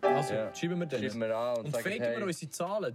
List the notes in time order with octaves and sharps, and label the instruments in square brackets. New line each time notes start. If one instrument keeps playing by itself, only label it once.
[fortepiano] G4 D5 E5 G5 G#5